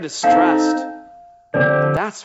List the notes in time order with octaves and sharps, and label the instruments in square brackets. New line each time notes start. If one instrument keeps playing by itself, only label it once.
[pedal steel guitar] C4 D#4 A4 [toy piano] F5
[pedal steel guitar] D3 F3 C4 G4 C5 [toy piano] D5